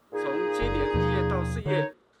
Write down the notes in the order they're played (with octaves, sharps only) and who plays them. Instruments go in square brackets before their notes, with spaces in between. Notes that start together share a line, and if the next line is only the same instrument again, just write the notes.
[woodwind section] A#2 D#4 G#4
[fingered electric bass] F#1
D#2 B2 F3
[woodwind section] F#2 D#4 C#5 [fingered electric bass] D3